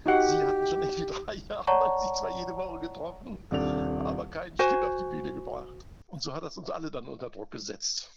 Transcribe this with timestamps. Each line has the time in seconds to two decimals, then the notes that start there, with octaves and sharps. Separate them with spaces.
0.06 D#4 F#4 G4 F#5
1.67 C#5 D5 F#5 A5 A#5 C#6
3.51 D#1 C3 D4 A4 F7
4.59 F#4 C5 G#5